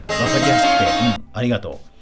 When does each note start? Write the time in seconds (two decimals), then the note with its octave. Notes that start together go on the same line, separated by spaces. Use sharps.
0.09 G#3 C4 D#5
0.26 C4 D#4
0.42 C4 D#4 F5
0.63 C#4 F4
0.85 C4 D#4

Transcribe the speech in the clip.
分かりやすくてうんありがと